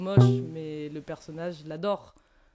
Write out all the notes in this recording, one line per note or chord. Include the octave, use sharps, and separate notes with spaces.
B2 G4